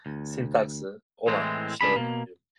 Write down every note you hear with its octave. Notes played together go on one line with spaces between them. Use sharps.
D2
A2 E3 G#3 C4
C#2 D4 G#4 B5
B2 A#3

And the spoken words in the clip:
sintaksı olan işte e,